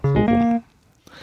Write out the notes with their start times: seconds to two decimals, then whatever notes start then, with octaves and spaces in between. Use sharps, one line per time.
0.04 C#3
0.16 G#3
0.28 A#3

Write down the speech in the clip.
so rum.